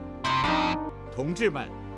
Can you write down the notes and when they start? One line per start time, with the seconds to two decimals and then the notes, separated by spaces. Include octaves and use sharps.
0.24 C3 E4 C5 D#5
0.44 F2 D4 D#4 F5 G5